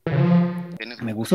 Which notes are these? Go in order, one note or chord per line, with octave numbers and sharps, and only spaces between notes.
E3
C#3
F3